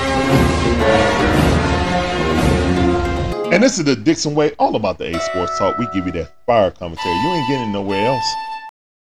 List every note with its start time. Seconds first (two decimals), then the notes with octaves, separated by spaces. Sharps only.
0.23 A#2
0.79 G2 A3 G4 C#5
1.19 F#3 G3 D#4
1.54 G2
2.76 F4
3.05 C5
3.16 D#5
3.32 G#4
3.44 A#3
5.13 F#4 D5 E5
6.97 A5 B5
7.89 A5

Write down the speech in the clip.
And this is the Dixon way, all about the A Sports Talk. We give you that fire commentary. You ain't getting nowhere else.